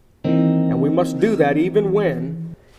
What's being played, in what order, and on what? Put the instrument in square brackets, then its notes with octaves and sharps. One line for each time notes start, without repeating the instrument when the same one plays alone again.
[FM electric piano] D#3 E3 [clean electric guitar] A#3 C4 D#4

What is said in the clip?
And we must do that even when